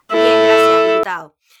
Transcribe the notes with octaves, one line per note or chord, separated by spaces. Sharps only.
E4 A4